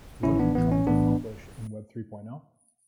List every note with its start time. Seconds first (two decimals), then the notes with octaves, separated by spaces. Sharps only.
0.23 A1 A2 E3 C#4 E4
0.39 B3 D4
0.55 A1 A2 E3 B3
0.71 C#4
0.87 B1 A2 E3 B3 D4